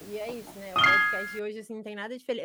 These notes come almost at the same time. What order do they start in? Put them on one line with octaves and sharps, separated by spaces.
D#6 G7 F6 C7 G#6